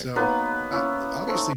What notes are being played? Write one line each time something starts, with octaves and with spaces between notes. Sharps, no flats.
F#3 A#3 B3 D#4 B4
A#3 C#4 E4
A3 C4 D#4